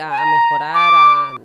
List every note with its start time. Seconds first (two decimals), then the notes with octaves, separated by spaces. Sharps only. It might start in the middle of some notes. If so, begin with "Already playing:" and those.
0.10 G#5
0.18 A#5
0.74 D6